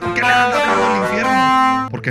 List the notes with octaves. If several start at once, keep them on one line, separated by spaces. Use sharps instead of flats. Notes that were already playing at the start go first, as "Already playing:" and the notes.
F3
B3
D4
G2
B2
C4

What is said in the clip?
¿Por qué les anda hablando al infierno? Porque